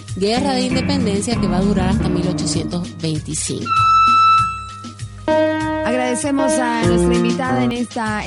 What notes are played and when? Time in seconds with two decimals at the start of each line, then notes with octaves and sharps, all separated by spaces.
0.37 G3
0.71 F#2 A#2 E3
1.32 F1 G#3
1.77 D2 B2
1.99 D2 D#3 A3 D4
3.68 E6
5.28 D#4
6.39 D#4
6.82 F3
7.49 B2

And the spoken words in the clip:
guerra de independencia que va a durar hasta 1825. Agradecemos a nuestra invitada en esta